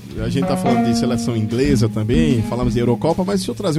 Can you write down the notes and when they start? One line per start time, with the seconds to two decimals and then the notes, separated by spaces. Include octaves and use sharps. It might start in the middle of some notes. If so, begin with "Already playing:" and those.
0.18 F3
0.42 F#3
0.66 A#3
1.64 G#3
2.13 A#3
2.38 G#3
2.62 G#3